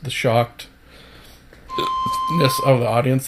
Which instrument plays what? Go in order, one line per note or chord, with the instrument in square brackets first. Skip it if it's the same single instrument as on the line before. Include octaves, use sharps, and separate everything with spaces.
[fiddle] C6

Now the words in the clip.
the shockedness of the audience.